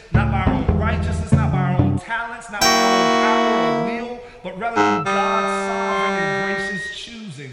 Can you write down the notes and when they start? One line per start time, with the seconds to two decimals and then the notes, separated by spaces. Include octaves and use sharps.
0.14 C#2 A2
0.46 G1 C#2 G3 C4
0.68 G1 E2 G#3
1.32 E2 C#3 A3
1.53 G2 C#3 F#3
1.78 F#2 C3 G3 D4
2.62 A#3 E4 F#4 G5
4.76 G#2 E6
5.06 G3 D#6
5.88 C6
6.17 A#6